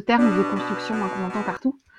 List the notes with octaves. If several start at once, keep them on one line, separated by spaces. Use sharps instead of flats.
B2 D4
B2
B2
B2